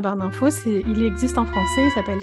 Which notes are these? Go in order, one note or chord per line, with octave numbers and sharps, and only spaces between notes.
G#2 G4
D2 F4
D#2 B5
F2 C#5